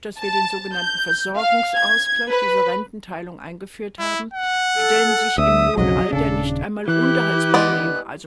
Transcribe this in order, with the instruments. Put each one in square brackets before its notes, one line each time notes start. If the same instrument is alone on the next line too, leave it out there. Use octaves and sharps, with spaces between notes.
[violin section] A5
G6
F5
G#6
B4
[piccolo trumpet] E4
F#5
[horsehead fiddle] A4
[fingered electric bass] D2 [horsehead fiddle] E5 [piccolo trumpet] D#6
[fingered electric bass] B1 F2 C#3 [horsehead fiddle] F#3 [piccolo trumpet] D#5
[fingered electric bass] D#1 C#3 [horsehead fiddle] D4 [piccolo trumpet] A4
[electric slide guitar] E3 [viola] E4 G4 [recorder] F#6
[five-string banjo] G#3 B3 D5